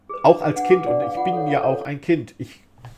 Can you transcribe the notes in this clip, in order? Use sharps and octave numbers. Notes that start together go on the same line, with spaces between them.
G#4 B4
D4
G#4 B4
D4 F#5
G#4 B4
D4 D5
G#4 B4 F5
F4 F#5
A4 C#5
F4 F5
A4 C#5